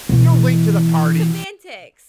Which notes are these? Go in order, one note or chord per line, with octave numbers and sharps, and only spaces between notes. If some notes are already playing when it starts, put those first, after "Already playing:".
B2 E3